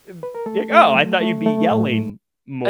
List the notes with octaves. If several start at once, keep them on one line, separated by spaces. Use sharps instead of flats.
B4
A#4
A3 A4
A3
F#3
A3
A3
A2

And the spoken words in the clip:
like, oh, I thought you'd be yelling more.